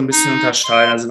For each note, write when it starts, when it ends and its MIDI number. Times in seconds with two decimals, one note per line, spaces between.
0.12 0.49 63
0.63 0.92 84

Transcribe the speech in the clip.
ein bisschen unterscheiden. Also